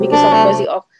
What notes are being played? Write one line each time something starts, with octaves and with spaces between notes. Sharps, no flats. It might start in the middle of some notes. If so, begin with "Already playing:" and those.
Already playing: C3 F#3 C4 G4
D4
A3